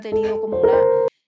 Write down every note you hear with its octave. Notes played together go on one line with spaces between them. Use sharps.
A4
C5
A#4
C5